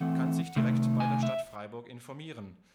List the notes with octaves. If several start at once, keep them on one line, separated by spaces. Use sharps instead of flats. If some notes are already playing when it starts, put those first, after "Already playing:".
Already playing: E3 A3 C4 F#5
C3 D#3 A3
G#5
E5